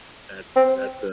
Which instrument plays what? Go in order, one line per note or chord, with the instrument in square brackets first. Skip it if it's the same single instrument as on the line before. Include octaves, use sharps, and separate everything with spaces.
[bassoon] C4